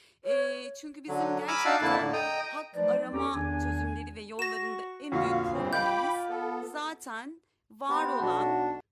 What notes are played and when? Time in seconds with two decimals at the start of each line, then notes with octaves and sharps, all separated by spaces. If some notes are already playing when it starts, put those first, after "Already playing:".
0.25 C#5
1.08 D3 F#3
1.48 G#5 A#5 B5 D6 E6 F6
1.65 D4 D#4 F#4 F5 A5 E6
1.82 F2 D3 A#3 E4 A5
2.00 A2 D3
2.13 D#5 G5 A#5
2.75 F3 F#3 A3 D#4 B4 D5
3.13 E2 C#4 G4 A4 A#5 D6
3.32 E2 D#3 D4 G#5
4.39 F#4 A#6 E7
5.12 F2 A#2 D3 F#4 F5
5.54 G2 C#3 E3 C4
5.73 F4 D#5 G5 B5 D6 G6
6.29 B3 A4
7.89 B3 C4 G4
8.20 B1 D4 F#4